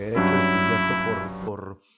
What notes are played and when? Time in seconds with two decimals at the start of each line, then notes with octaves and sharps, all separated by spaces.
0.16 G2 F#3 C#4 E4